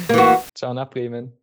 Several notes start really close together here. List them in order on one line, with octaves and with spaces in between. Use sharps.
A#3 E3 F#4